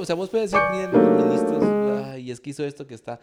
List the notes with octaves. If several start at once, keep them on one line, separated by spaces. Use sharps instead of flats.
D5 G#5 C#6 D6 G6 C#7
F#3 A3 A#3 D4 D#4 G4
G#3